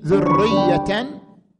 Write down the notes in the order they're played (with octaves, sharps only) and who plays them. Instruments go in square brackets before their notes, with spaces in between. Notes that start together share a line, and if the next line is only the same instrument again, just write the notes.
[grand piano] D3 G3 D4
C#6
E2 B5
B5
D3 G3 D4
G5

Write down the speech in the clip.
ذرية